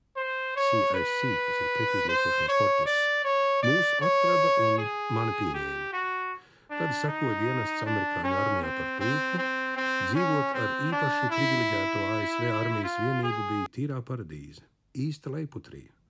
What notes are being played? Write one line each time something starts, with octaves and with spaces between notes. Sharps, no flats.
C5
C#5
B4
C5
C#5
D5
C#5
D5
C#5
G#4
G4
F#4
D4
D#4
D4
C#4
C4
C4
C4
C4
C#4
C4
D4
E4
F4
G#4